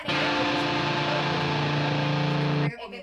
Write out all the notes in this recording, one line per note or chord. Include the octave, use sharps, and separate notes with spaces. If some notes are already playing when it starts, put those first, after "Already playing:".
D3 F3